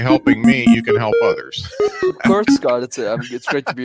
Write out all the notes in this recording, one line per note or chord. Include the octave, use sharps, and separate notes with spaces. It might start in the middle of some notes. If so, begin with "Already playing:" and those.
D#4
C#4
A#3
A#3
G#4
A#4
G#4
F#4
A#3
C#4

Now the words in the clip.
helping me, you can help others. of course, Scott. It's mean, it's great to be